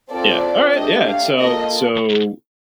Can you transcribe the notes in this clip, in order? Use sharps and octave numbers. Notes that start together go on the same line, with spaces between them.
C4 F4 A4 D5
A3 D4 G4 D#5
F5
A#3 F4 A4 D#5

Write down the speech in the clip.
yeah. All right. Yeah. So so